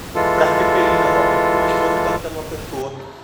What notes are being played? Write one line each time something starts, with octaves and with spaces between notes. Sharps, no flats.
E3 G#3 F4 A4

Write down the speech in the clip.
para ser feliz a qualquer custo, você está sendo uma pessoa